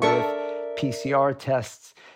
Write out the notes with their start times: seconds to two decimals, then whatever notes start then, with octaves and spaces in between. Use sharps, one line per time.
0.02 D4 A4 A#4 D5 E5 C#6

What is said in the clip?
with PCR tests